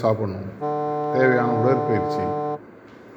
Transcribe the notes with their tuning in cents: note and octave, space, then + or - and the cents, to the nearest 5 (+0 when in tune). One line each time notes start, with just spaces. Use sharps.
D3 +25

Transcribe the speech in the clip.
சாப்பிடணும். தேவையான உடற்பயிற்சி